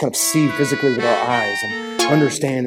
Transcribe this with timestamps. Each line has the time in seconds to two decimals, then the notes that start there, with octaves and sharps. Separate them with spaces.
0.16 E4 C#5
0.49 B4
0.98 A3 F#4 A4
1.32 G5 A#5
1.68 A#3 A4
1.99 F4 C#5 G#5 C#6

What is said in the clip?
kind of see physically with our eyes and understand